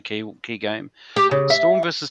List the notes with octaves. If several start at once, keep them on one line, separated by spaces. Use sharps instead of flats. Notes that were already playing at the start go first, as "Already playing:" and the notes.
G4
C#3
E5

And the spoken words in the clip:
key key game. Storm versus